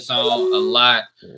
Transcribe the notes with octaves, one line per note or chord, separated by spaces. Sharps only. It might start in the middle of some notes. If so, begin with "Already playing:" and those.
C#5
A4
F5
F#4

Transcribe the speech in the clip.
zone a lot.